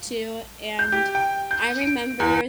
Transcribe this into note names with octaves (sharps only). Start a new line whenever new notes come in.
G6
G4
G5
G6
D7
E2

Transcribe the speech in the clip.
to. And I remember